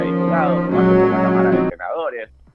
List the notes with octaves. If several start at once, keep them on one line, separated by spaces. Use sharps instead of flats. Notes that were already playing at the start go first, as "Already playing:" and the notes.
Already playing: D#3 F3 A#3 C#4
D#3 A#3 C#4
A#2 F#3 G#3 C#4
A#2 G#3 C#4
F3 C4 D#4